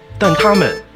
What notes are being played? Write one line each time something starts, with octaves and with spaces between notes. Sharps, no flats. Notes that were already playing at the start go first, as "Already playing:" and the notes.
D4
A4
A4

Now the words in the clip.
但它们